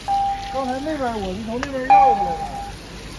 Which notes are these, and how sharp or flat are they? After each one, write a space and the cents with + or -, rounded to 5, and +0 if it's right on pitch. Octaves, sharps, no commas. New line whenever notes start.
G5 +20
G5 +40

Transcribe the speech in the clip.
刚才那边我是从那边绕过来的。